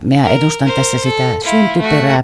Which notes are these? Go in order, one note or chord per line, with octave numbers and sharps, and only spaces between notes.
A#4
A#4 C5
A4
E4 F4
A3 F#4